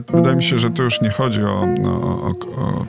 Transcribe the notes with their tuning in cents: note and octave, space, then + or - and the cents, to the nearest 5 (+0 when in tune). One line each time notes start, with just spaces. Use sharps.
E3 +45
D#5 -45
F4 +45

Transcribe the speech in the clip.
wydaje mi się, że to już nie chodzi o, o, o